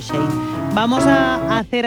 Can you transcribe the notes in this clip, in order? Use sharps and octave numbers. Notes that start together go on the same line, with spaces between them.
B2 F#3 D#4
C#3 E3
C#3 F#3 C#4 E4
C#3 E3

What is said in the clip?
Shane. Vamos a hacer